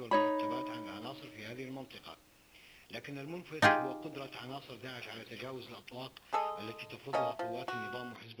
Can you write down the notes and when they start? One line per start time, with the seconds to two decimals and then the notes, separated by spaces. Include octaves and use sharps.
0.11 D#4 C#5 B5
3.62 D#4 F4 G4 G#4
6.33 G#3 G#4 A4 D#5
7.13 A3 A#3 C#4 D#5
7.39 F3
7.68 F#4